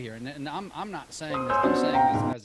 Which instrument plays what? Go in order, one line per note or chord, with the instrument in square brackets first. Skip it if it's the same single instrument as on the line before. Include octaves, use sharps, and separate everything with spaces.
[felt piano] C5 D#6
C#5 G#5 C6 E6 G6
B3 C#4 D4 F#4 C5
F5 G5 A#5
C#2 G#2 B2